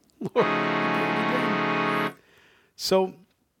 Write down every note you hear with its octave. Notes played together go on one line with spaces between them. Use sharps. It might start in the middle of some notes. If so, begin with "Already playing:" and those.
C#3 F3 A3 D#4 F#4 G#4